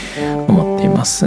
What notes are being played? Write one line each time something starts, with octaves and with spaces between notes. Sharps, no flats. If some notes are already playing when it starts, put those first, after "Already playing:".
D3
G3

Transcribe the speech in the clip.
思っています。